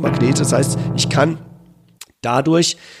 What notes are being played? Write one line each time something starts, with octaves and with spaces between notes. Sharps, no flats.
A#1 C#3 E3